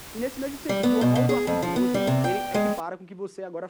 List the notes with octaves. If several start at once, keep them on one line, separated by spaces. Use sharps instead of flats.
G3
B3
B2
B2
G#4
F2
F3
B3
G3
C3
G5
G#3